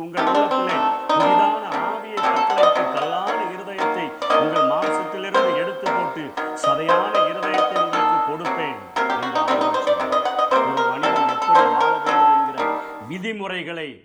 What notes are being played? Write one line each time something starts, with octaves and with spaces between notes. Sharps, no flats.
C3 D#3 A3 G4
C4
D4
C4
C3 D#3 A3
D#4
C3 G3 A#3 D4
C3 G3 A#3
A4
C3 F#3 A#3 G4
A4
F#5
D5
D#5
C3 F#3
D#5
F#5
D#3 F#3 A#3
D#3 F#3 A#3
D5
D#3 F#3 A#3 D#5
D#5
D#3 F#3 A#3
C3 G3 A#3 C5
C3 G3 A#3
D#3 F#3
D#5
D#3 F#3 C5
D#5
D#3 F#3
F#5
D#5
D#5
D#3 F#3 A#3 A4
C3 F#3 A#3
C3 F#3 A#3 A#4
G4
F#4
D#4
C3 D#3 G3 C4
D#4
C5
D5
C3 D#3
D#5
F#5
D#5
C3 G3 A#3 C5
A#4
C3 G3 A#3 A4
A4
A4
A4
D3 F#3 A#3 C5
A#4
D3 F#3 A#3 A4
D#3 G3 A#3